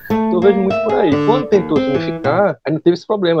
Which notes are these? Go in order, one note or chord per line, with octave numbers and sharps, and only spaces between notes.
A3
A#3
E5
G#4
D3
D#2
C4
E3
B2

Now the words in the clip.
Então, eu vejo muito por aí. Quando tentou se unificar, não teve esse problema.